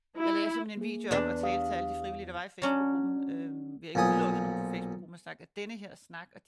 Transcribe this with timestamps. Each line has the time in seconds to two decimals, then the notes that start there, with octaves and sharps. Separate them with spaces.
0.18 E4
0.77 A#3 G#4
1.11 E2 D4 B4
1.43 G4 F5 D#6
2.62 F#3 C#4 D4
3.95 B1 A#2 F3 G#5 D#6